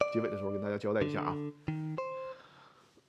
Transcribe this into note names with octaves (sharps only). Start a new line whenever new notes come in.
D5
D3
D#3
C5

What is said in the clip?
结尾的时候跟大家交代一下啊。